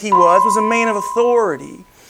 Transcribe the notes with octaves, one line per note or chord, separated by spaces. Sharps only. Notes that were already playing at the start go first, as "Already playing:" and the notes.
B5 C6